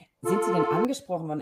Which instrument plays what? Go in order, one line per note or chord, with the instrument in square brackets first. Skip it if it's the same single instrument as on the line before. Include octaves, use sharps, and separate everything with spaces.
[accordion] F4 A4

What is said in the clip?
Sind Sie denn angesprochen worden?